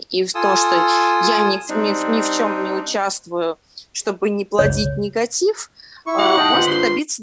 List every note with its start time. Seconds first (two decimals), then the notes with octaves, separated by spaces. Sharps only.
0.35 F4 A4 G#5 D#6 E6
1.69 G3 C4 D4 D#4
4.59 F#1 C#2 C#5
6.07 E4 C#6
6.19 F#4 G4 F#5
6.37 D#4 E4 D#5 G5 A5
6.54 D4 F4 B4 C5
6.68 C6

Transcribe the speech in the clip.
и в то, что я ни ни, ни в чем не участвую, чтобы не плодить негатив, э, можно добиться